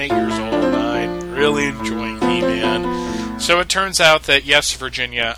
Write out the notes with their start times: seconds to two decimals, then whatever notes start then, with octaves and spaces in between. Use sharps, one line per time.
0.10 A2 F4
0.30 E4
0.52 F3 D4
0.62 C4
0.72 D4
0.94 F3
1.37 A2
1.79 A2
2.22 F3 B3
2.42 C4
2.63 F3 B3
2.84 B3
3.06 A2